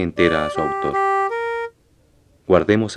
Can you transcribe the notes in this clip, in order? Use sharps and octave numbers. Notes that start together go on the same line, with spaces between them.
D5
G4
G4
A#4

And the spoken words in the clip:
entera a su autor. Guardemos